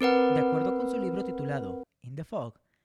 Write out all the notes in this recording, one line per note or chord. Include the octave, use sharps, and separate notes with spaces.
C4 A#4 B4 F#5